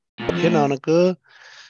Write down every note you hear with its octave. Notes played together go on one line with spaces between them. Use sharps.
A#2
F2
F3
A2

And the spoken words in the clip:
ਹੈ ਨਾਨਕ,